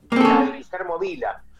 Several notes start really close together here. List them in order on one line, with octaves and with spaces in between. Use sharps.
A#3 C4 A4 C#4